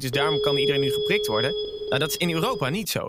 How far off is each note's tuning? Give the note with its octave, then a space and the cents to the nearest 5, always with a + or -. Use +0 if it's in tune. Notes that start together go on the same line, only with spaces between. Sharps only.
G#4 +20
G#4 -5